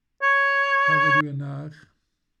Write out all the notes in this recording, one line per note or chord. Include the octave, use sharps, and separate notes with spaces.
C#5